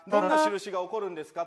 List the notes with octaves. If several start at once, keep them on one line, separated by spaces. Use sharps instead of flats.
G#3
F#3
D#4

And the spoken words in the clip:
どんな印が起こるんですか？